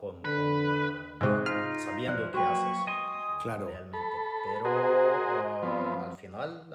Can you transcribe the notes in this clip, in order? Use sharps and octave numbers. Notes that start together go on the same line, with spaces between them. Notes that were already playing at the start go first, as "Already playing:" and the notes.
D3 B4
G#2 C3 G#4 C#6 D#6 F#6
D#4 F4 F5 A#5 F6
F3 B4 D5 E5 F#6
F#3 A#3 F#4 B4 C5 G5 C#6
D#5 G#5 C6 D#6
A4 B5
F#4 G#4 A#4 C5 D#5
F3 B3 C4